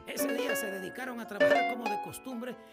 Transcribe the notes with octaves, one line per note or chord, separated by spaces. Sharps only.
C#4 F#4 B4 D5
C#5
B4
C#5
C#4 F#4 B4 D5
D5
F5
G#5